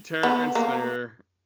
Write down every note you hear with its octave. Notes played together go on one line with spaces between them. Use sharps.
B3
A#3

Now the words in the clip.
turns, Spinner